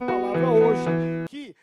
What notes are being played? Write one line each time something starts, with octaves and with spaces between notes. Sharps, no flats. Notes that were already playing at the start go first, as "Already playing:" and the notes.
Already playing: B3
F#4
E3
B3
E3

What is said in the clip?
palavra hoje, que